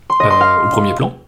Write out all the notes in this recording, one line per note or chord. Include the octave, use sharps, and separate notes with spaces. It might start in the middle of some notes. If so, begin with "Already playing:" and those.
C6
D#5
C6
F5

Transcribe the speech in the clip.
au premier plan.